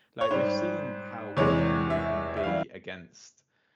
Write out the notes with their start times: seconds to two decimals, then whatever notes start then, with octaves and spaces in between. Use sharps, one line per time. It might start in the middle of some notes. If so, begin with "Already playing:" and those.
0.21 C#5
0.31 G#2 G3 C5
1.37 E2 C3 E3 G#3 C#5
1.90 E5
2.37 E5
2.43 E3 G3 F5